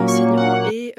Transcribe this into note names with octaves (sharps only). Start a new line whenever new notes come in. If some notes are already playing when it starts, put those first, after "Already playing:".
Already playing: A#2 F#3 A#3 C#4
C#6
F#5